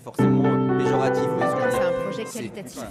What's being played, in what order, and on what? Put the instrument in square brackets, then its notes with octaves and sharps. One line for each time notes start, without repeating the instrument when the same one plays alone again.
[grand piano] C3 G3 D4 [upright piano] A4
[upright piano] A4
F#4
A4
G4
B4
A4
D5
C5
B4
C5